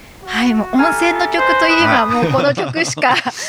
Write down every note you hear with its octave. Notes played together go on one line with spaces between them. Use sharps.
F#4
E4 G4 A4 G#5 A#5 F6
D#4 B4 C5 D#5
B4 B5 D#6
B3 D#4 D#6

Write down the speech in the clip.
はい、もう温泉の曲といえば、はい。もうこの曲しか